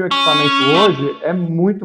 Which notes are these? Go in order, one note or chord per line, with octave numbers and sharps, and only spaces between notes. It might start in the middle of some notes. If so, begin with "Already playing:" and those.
C#4
A3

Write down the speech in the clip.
um equipamento hoje é muito